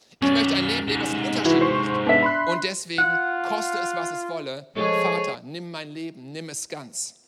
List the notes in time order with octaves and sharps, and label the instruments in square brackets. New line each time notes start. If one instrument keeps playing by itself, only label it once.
[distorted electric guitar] F#2 D5 [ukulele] C#4
[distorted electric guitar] G#2 C3
[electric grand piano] E3 E4 F#4
C5 C6 C#6
[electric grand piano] B3 [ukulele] D4 E5
[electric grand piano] B5 C6 F#6
[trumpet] F4 [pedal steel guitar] F#5
[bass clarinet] F3 [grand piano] G#3 A3 [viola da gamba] G#4 [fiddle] C#5